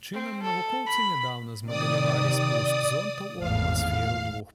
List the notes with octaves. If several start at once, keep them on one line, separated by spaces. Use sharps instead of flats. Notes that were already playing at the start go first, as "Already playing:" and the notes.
C4
A4
B5
C3 D#3 D5 D#6
G#1 E2 A2 F5